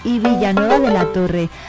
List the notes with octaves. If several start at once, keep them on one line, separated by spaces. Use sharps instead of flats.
B3 D5 F#5
C#4
G#4 B4 C#5
A4 D5 F5
G3 A4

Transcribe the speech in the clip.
y Villanueva de la Torre.